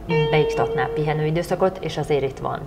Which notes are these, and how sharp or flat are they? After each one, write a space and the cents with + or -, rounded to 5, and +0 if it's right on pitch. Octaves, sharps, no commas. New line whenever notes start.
A#4 -40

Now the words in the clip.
beiktatná időszakot, és azért itt van.